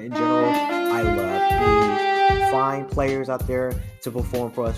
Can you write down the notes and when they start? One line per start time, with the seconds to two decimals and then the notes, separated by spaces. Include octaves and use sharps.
0.13 D#4
0.43 D4
0.72 F4
1.31 G4
1.61 G#4
1.91 G4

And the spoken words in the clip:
in general. I love. We find players out there to perform for us